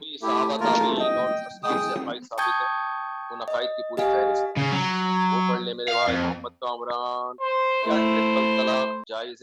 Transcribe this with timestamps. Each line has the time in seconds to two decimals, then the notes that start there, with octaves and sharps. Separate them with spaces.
0.23 A3 E4 G4
0.60 A#3 F4 A#4
0.99 D#5 G5
1.63 G#3 G5 D#6
2.38 G5 A5 C#6 D#6 G6 G#6
3.48 D#5
3.97 G4 D#5 F5 G#5
4.57 C#3
4.72 F#3
5.88 F5
6.08 F2
7.41 C5
7.84 A3 E4 C5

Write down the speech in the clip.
بھی صحابہ تابعین اور اسلام سے عقائد ثابت ہے ان عقائد کی پوری فہرست ہے وہ پڑھ لے میرے بھائی محمد کامران کیا ٹرپل طلاق جائز